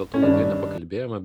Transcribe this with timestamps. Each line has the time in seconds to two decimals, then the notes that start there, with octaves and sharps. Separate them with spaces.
0.14 C#4
0.22 G2 D#3 D4